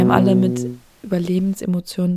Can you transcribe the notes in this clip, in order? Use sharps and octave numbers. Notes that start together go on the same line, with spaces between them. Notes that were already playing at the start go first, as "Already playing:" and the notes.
Already playing: B2